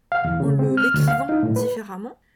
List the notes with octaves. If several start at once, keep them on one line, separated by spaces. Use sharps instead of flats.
F5
E2
C#3
C4
F6
D2
F5
D#4
A2
B4